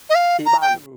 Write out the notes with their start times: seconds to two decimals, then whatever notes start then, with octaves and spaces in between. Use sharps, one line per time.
0.10 D#5
0.15 F5
0.46 A#5
0.62 G5